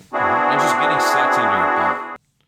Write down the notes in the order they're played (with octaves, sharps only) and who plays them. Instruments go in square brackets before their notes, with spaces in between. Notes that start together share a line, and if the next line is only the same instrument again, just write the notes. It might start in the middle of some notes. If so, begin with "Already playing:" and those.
[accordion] B3 C4 D4 E4 F#4 G#4